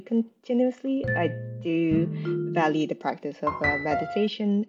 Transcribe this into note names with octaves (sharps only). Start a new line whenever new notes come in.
A#2 G#3 C5 A6
D#3 G3 A3
F4
C6
B6
F5